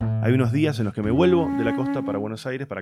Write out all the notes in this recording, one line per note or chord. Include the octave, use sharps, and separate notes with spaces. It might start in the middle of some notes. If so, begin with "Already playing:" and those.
A2
F2 D3 C#4
D#3